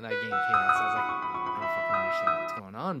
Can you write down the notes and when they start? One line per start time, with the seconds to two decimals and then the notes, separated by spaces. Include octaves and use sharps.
0.11 B4
0.32 F#5 E6
0.54 D#6
0.69 D#6
0.76 C#6
0.96 B5
1.09 C#6
1.22 B5
1.34 C#6
1.46 B5
1.62 E5 B5
1.90 E6
1.94 D#6
2.27 D#6